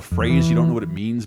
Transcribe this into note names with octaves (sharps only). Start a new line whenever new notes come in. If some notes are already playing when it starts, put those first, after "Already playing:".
F2
E2
E3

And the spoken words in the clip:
phrase you don't know what it means,